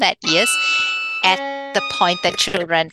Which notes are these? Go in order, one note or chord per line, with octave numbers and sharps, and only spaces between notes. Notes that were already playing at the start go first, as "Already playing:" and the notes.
E6 F#6
C#4
D#6